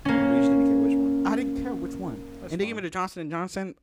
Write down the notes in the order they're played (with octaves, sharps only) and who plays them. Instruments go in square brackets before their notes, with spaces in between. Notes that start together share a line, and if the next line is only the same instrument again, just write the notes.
[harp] A#3 C#4